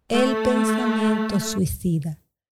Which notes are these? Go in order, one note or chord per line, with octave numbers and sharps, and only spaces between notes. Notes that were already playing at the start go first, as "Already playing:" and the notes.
A3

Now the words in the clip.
el pensamiento suicida.